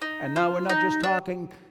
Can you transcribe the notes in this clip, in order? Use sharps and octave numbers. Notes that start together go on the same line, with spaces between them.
D#4
F4
D#4
D4